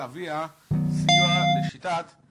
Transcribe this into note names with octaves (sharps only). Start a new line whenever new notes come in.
D#3 F#3 B3
F5